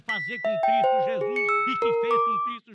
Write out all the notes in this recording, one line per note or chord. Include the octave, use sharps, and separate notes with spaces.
B6
E5
G5
C5
G#4
C#7
E6
A#4
D6